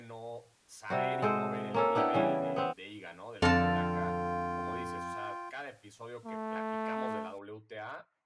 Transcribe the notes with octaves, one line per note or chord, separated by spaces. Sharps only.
C3 G3 F#4
G#3 A4 C5
A#3 C#4 A4
B3 D4 E4 G4
C#3 E3 G3 C#4
B3 C4
F2 D3 C4 F4 A4 F5 G5 A5
A3